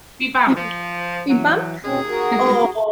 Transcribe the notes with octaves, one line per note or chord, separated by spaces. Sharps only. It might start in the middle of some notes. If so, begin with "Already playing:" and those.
F3
E3 F#3
D#2 B2 C4 C#4 G#4
F#4 A#4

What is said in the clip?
Pim pam. Pim pam. O,